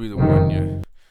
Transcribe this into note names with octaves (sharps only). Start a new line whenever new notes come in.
F#1 F2 C3 D#3